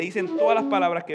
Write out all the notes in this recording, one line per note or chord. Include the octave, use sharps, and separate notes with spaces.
F#4
E4
D5
G#4
C#4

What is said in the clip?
dicen todas las palabras que